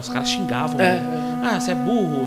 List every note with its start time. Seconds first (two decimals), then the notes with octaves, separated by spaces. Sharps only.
0.06 B3